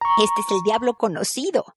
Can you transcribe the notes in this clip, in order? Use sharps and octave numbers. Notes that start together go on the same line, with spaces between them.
A#5 C#6